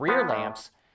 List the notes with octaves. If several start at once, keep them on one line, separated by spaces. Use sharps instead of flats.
F3 B3
A2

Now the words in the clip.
rear lamps,